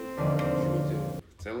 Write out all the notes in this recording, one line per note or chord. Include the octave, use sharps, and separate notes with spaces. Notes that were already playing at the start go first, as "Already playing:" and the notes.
Already playing: A3 C4 A4 C5
E1 D#2 D3 F3 A#3 D4 D5
C4 C5